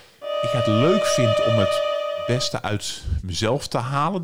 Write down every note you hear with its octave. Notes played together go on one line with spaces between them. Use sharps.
D5 D#5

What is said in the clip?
ik het leuk vind om het beste uit mezelf te halen.